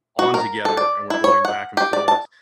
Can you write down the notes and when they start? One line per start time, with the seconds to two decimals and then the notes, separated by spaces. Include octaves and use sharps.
0.19 F#4
0.34 A#4
0.65 A4
0.77 D5
1.10 E4
1.24 C#5
1.45 F#5
1.77 G4
1.93 D5
2.08 A5